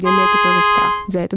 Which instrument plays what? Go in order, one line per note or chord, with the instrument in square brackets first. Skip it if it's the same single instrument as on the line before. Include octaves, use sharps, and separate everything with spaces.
[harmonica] G#4 C6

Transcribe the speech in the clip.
деле, это тоже штраф за это.